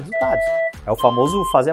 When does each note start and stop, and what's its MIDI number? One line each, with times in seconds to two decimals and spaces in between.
0.12 0.67 76
0.99 1.52 84